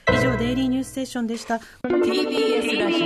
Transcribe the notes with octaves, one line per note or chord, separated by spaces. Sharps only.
B1 G#2 B4 C5 E5 B6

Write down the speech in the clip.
以上、デイリーニュースステーションでした。TBS ラジオ。